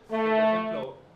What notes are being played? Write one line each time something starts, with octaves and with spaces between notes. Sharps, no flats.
A3